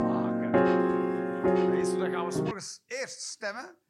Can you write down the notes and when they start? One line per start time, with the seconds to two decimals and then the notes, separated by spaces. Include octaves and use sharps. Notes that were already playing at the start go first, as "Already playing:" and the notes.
Already playing: A#2 F#3 C4 D#4
0.54 F#3 C4 F4 G#4 C#5
1.44 F#3 C4 F4 G#4 C#5
2.35 C3 D#3 F#3